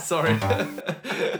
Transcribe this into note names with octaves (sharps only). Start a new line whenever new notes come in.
A2
G2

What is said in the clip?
Sorry.